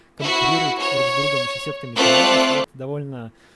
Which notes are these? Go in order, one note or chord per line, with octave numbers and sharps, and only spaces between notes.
E4 F#4
C#5
A3 C4 F4 D5 F#6